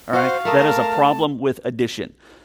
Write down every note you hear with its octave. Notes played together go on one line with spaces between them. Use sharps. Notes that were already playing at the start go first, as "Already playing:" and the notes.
F#4 C5 F5 F#5
A3 A#4 D#5 A5